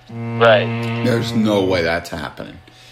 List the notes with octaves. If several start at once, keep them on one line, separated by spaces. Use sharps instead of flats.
A#2